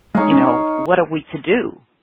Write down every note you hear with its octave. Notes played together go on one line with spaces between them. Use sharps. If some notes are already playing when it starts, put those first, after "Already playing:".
G#3 D#4 C#5 F5
C#4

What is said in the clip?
you know, what are we to do?